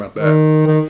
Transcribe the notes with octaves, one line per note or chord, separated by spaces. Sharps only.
D#3
D#3